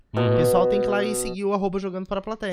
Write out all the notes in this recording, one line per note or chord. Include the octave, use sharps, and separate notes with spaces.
B2